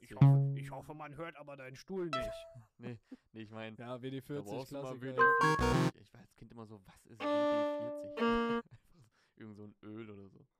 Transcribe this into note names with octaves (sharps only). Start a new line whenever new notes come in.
C#3
E5
A#4 C6 G6
D#3 A#4 C#6 G#6
B1 B3 A#4
C3 D#3 F3
D4
A#3